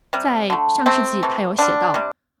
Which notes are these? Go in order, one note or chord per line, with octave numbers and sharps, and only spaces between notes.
C3 G3
D3 A3
C3 A3 C4
C3 E3 A3
D3 G3 D4
C3 G3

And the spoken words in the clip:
在上世纪他有写到，